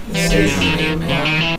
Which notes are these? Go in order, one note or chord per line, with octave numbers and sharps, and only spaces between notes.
G3
G3
C#3
D#3
D#3
C#3
D#3
E3